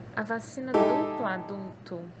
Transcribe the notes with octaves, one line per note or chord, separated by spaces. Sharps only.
G#3 D#4 E4 G4 A4